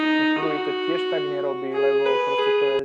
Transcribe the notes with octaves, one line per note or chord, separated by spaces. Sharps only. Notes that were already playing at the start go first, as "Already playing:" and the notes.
Already playing: D#4
F#4
G#4
B4
G#4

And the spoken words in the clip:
nech druhý to tiež tak nerobí, lebo proste to je